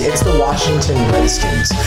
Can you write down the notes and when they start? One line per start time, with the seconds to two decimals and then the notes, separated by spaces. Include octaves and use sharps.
0.09 B4 D#5
0.26 A#4 D5
0.61 G#4 B4
0.96 F#4 A#4
1.13 D#4 F#4